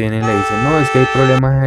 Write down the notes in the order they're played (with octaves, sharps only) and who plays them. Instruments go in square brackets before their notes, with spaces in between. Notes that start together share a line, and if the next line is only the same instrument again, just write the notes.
[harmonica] G4 A4